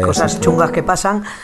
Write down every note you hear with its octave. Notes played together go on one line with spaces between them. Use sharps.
A2 E3 F#3 G#3 F#4
A#4
B3 B4